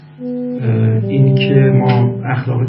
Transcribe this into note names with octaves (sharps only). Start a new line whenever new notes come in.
B3
A3
G3